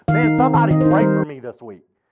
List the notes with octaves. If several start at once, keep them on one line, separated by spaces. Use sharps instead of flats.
D#3 F5
D#4
C4
D#3
D#3 D#5
D#4 C5
A#4
G3 C5